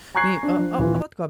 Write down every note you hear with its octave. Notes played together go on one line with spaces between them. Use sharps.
G#5 A#5 C#6 F#6 G#6 C7
D4
F3
D#1 E3 F4